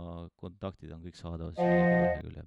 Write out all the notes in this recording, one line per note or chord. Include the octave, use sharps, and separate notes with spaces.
F3 C5 D#5 F#5